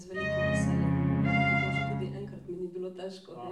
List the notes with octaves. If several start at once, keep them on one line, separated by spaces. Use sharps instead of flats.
F2 C#3 G#3 D#5
F5